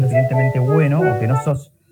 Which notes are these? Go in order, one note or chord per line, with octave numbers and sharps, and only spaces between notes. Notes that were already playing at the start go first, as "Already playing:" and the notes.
Already playing: G#4 B4 F#5
E5
G#4 D5 E5 A5
G#4
E4 F#4 B4 D5 F#5
A4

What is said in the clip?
lo suficientemente bueno o que no sos